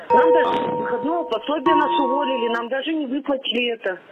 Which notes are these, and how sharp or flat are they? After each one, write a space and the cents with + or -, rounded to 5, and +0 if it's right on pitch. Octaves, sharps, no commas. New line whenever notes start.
B4 +0 A#5 +0
F4 -20 A#5 +10 C#6 +0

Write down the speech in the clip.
Нам даже выходного пособия нас уволили, нам даже не выплатили это.